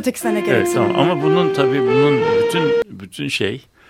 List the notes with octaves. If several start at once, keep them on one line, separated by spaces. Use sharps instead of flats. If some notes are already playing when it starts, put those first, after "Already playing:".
F4
G4
A4
A#4
A#4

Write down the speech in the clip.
ötekisine ne Evet, gereksinim tamam. Ama bunun tabii bunun bütün bütün şey,